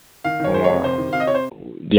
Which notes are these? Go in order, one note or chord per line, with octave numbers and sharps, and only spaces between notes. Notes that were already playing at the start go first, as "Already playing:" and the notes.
D#3 F5
D#3 C#5
G#3 C5
C3 C#5
C3 C5
D#3
C3 F5
D#5
C3 C#5
C5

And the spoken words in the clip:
uh, they